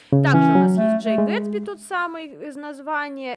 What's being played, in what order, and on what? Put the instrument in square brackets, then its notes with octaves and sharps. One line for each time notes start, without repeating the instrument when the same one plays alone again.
[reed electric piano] C#3
[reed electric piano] E3 [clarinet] C#4
[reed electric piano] F#3
[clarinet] A3
A3
[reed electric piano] G#3